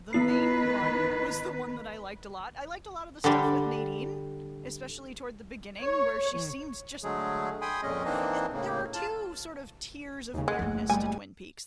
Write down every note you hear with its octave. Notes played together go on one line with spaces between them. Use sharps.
D#3 B3 E4 B4 C7
D3 G3
C#5
D3 F#3 G#3 A3 G#4
G5 G#5 B5 C6 D#6
F2 A#2 G#3 C#4 D#5
E3 A#3 C4 D4 D#4
A2 C#3 A#3
F4 A5
D#2 C#3
G#3 F#5
F#1 A3
G3 G#3 G#5